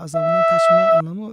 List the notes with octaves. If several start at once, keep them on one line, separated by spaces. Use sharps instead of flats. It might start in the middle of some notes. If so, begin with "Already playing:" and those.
E5